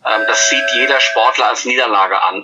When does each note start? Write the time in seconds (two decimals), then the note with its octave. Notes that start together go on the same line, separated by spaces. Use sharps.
0.08 C#5 E5 G6 G#6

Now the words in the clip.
Ähm, das sieht jeder Sportler als Niederlage an.